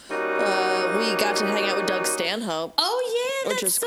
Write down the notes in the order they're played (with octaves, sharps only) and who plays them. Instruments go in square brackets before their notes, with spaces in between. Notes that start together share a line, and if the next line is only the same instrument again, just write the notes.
[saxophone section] G3 A#3 C#4 D#4 F#4